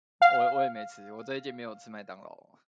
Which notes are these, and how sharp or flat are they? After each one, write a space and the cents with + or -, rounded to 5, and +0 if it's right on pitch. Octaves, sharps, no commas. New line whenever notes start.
F5 -5